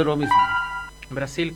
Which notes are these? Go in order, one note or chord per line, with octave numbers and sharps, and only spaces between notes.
G5
B5
F6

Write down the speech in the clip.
de lo mismo. Brasil